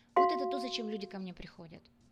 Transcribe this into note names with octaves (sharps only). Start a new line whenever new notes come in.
F#4 F5 C6